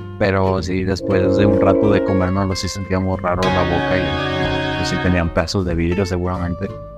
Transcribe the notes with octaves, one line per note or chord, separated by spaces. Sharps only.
C#4 E4 A#4 C5
C#3 F#3 C#4 D#4 F#4 G#6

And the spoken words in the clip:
Pero sí, después de un rato de comernos, sí sentíamos raro la boca y el estómago. Pues sí tenían pedazos de vidrio seguramente.